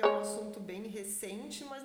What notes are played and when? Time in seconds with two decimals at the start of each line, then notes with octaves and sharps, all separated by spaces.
0.03 G#3 C#5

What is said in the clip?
é um assunto bem recente, mas